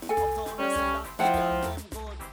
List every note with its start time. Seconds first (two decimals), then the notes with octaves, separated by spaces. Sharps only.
0.09 A4 G#5
0.59 G3 C#4
1.19 F3 E4 F#5 G5